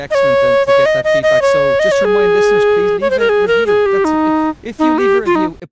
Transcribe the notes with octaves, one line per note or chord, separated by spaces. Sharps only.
D#5
C#5
C#5
D#5
D#5
D#5
C#5
D#5
C#5
G#4
C#5
C5
A#4
G#4
A#4
G#4
G4
D#4
D#4
G4
F4
D#4